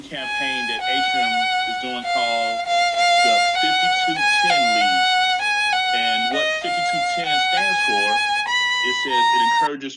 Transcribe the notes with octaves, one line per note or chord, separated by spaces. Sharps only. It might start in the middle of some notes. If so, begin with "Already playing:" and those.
G#5
F#5
F5
F5
F5
F#5
G#5
F5
F#5
G#5
F#5
D#5
F5
F#5
G#5
B5
A#5